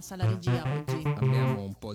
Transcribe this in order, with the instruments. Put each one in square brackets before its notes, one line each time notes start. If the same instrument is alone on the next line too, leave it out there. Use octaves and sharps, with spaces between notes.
[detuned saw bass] A2
B2
C3
D3
C3
D3
C3